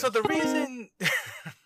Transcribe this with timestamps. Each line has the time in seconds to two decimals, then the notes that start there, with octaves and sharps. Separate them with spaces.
0.25 G#4
0.30 G4
0.35 D#4
0.39 A#4
0.44 C4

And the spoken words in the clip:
So the reason